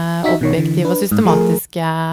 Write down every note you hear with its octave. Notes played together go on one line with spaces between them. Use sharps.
D#4 F#4 E5 B6
B2 D#3 C#5
D3 E3
D4 B4
G#2
F3 A3 G#4 A#4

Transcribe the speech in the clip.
objektive og systematiske